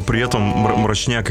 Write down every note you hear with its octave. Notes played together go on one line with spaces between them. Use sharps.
B2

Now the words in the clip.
при этом мрачняк